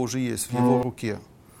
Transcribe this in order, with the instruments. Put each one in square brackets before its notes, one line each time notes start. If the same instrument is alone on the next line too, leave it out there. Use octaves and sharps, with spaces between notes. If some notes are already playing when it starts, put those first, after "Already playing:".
[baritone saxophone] B2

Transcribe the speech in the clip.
уже есть в его руке.